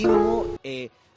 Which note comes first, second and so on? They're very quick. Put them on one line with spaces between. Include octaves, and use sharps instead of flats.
F4 A4 G#4